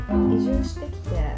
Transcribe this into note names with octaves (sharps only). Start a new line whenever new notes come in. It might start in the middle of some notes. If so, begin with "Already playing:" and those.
G#3 C4 F4